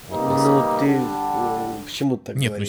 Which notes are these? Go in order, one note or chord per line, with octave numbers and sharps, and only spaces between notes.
G3 A#3 B3 D#4
D3 G3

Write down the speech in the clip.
Вот, ну, ты э, почему так Нет, ну, говоришь?